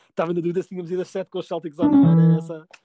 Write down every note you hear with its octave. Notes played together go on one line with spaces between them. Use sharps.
D4
C#4
E3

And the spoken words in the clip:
Estava na dúvida se tínhamos ido a 7 com os Celtics ou não. Era essa,